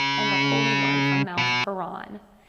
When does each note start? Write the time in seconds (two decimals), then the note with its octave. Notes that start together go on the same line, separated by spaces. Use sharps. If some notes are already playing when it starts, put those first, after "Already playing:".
Already playing: C#3
1.38 B2